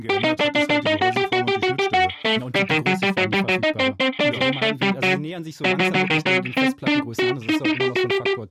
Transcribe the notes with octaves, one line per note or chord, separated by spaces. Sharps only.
G4
D#4
D4
D4
D4
D#4
F#4
G4
F#4
G4
F#4
G4
F#4
A3
G3
D#3
F#3
G3
F#3
G3
F#3
D#4
C4
C4
D4
C4
A3
G3
F#3
F#3
F#3
F#3
D#3
F#3
C4
D4
F#4
D#4
D#4
G4
F#4
G4
G4